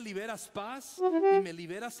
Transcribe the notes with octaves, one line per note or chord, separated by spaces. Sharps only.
F#4
E4
G4